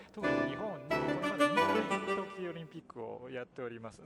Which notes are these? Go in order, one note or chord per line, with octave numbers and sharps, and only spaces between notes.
D2 C3 E3 D4 D5
D2 C3 E3 E4 E5
D4 D5
D4 D5
D4 D5
G2 E3 B3 B4
B4
A3 A4
G3 G4
G3 G4